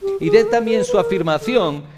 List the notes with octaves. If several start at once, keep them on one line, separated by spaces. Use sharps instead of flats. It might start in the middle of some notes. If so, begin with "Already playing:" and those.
G4
G4
G#4
A#4
A#4
B4
B4
A#4
A4